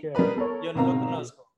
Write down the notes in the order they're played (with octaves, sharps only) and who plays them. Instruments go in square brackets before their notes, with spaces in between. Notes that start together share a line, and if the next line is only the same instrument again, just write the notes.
[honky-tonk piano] G3 G#4 A#4 B4 B5
B3 A4 A#4 C#5
G#1 B2 A#3 C4 F5 A#5